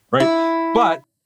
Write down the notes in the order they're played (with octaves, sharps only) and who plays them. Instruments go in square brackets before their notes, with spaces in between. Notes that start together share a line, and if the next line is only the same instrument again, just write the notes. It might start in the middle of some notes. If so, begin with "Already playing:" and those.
[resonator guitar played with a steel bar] E4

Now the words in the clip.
right? But